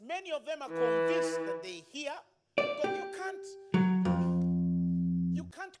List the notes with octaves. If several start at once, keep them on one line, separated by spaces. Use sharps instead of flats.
E3
D5
G4
F#3
F2